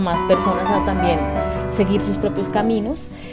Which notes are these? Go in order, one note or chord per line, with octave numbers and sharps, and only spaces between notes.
F#3 B5
G2 D6
C#6
G2
A5
D3 B5
G2 F#5
G5
G3
F#3 E5
B2
B2
D3
F#2
F#3
E3 F#5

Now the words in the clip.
más personas a también seguir sus propios caminos.